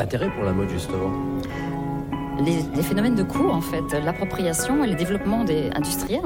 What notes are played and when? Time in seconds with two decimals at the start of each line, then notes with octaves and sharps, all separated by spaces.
0.22 A4
0.27 C#3 F#3 C#4 B4
0.89 C#3 F#3 C#4 C#6
1.50 C#3 E3 C#4
2.12 C#3 E3 C#4 B5
2.74 C#3 E3 C#4
3.35 C#3 E3 C#4 C#6
3.49 B5
3.62 C#6
3.91 A5
3.97 F#3 B3 F#5
4.59 F#3 B3 B4
4.74 A4
4.94 E5
5.05 C#5
5.20 F#3 C#4 C#5
5.82 F#3 C#4 A5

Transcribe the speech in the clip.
intérêt pour la mode justement les, phénomènes de cours, en fait, l'appropriation et le développement des industriels,